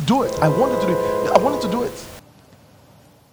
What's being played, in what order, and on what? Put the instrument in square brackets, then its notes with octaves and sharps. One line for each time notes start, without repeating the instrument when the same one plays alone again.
[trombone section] A2 F3 G#3 B4 C5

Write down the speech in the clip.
do it. I want you to do it. I want you to do it.